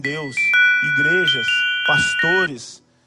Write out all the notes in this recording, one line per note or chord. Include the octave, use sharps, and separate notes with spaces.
B6
D7
F#6
G7
F7
F#6
A#6